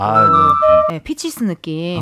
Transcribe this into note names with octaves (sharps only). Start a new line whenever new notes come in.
E6
D6
D#5